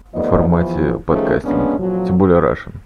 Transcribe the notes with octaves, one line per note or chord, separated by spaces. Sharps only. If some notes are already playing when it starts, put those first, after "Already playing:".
D#2 F3 A3 B3 D5 D#5
E2 E3 F3
D#3 F3 G3 A3 C#4 G#4
G#3 A#3 B3 C#4 D4
F2 A#2 F3 F#3